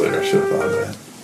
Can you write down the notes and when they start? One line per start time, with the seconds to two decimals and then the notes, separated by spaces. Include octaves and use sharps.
0.09 G4
0.60 A#4